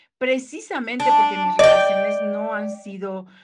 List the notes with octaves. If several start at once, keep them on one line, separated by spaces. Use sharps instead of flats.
D4
D5 D#5 G5